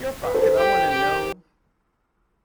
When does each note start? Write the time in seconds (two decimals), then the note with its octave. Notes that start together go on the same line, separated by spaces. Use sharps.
0.24 B4
0.34 A4 C5
0.57 G4
0.89 G4